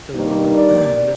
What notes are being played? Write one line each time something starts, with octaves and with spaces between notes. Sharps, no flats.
G2 D#3 G3 A#3 D#4
D5